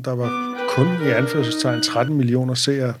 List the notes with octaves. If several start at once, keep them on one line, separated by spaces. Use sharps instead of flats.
B3 D6
B4 G5
D4 A#4
D#4
F#6